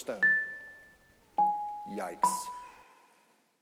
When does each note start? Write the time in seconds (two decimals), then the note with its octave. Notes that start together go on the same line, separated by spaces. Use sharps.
0.23 A6
1.38 G#5
2.23 B5